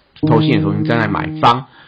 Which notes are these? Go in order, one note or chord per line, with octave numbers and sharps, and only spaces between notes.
D#3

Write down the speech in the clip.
投信也重新站在买方。